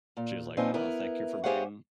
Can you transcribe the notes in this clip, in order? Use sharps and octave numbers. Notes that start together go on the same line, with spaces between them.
A#2
A#2 F3 C4 C#4 D#4 B4
B3 E4 A#4
G4 G#4 C5 C#5 F5 F#5